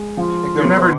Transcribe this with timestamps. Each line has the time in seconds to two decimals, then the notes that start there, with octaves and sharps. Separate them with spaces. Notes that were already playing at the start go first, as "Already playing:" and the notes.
Already playing: G#3
0.17 F3 F4
0.64 B3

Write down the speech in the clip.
You're never on.